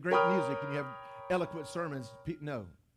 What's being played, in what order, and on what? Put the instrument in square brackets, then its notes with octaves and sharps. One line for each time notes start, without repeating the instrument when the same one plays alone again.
[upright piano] A#4 C#5 G5 B5 D#6 F6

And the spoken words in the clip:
great music and you have eloquent sermons. No,